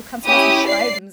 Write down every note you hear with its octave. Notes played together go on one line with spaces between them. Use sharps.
C#4 E4 G4 D#6
D5 C7